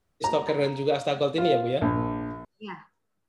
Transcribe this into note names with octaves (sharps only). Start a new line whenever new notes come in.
A#5
F4
A#1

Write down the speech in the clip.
Stoker dan juga Astagold ini ya Bu ya? Ya.